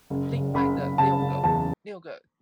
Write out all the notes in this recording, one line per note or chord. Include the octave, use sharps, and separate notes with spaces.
F#1
C#3
F#1 B5
F#1
C#3 A5
F#1
E2 A5